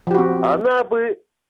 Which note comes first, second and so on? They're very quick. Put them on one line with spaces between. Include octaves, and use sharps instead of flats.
F3 G4 F#4 C4